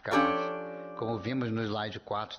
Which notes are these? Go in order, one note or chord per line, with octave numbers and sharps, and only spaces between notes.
F3 C#4 D4 G4 A4 C#5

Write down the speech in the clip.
cards. Como vimos no slide 4